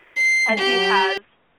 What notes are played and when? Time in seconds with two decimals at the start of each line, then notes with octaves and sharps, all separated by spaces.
0.17 C7
0.58 G4